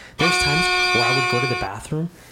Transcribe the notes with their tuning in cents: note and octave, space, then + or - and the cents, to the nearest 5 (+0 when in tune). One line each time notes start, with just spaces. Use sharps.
F#4 -35 D6 +15